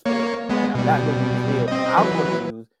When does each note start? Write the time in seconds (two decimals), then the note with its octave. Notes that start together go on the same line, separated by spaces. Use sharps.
0.05 A#3 C#5
0.49 G#3 B3
0.75 B2 G3
1.68 C4 D#5
1.97 E3 F#3 B4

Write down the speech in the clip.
space. And I'm not gonna use Hill. I'm gonna use